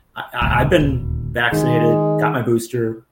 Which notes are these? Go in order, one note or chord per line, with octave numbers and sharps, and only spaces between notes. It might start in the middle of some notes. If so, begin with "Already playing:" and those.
D#1 C#2
D#1 D2
D#3 G#3